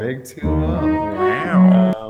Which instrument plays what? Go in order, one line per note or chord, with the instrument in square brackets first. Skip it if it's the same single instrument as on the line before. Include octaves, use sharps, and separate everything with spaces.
[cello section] D#2
D#4
F#4
F#3